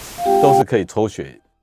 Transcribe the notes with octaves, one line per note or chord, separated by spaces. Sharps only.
F5
G#3 C4 F4 G4 G5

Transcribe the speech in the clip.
都是可以抽血